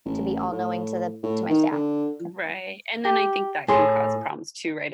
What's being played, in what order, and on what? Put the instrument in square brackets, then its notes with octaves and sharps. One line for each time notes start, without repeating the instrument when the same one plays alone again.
[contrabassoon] A1
A2
A2
D#3
D3
[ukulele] G4
[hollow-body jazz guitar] A2 C6 [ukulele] G#4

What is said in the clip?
to be all knowing to the to my staff. Right, and then I think that can cause problems too, right?